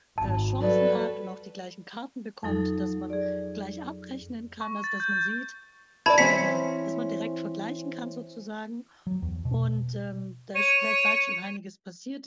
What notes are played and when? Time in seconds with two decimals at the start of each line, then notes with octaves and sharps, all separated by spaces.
0.18 G#1 A5
0.61 F#3 G3 A4 B4 D5
2.43 F2 F3 F#3 D#4 A4
3.10 G#4 D5
4.61 C#6
4.84 A6
5.00 G6
6.06 E4 C#5 D5 A5 B5 G#6
6.18 E3 C4 C#4 B6 C#7
9.07 F#3
9.22 E2
9.45 B2
10.55 C#5 D#7